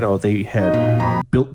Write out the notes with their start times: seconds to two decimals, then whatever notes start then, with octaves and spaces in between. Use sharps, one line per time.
0.59 D#4 F#4 D#5
0.74 A#2
1.00 F2 A#5 B5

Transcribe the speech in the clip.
know they had built